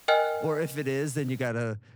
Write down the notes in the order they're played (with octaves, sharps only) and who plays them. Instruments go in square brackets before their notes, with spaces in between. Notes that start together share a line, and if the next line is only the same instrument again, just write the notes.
[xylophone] A#4 D#5 G5 G#5 F6 F#6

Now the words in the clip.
Or if it is, then you gotta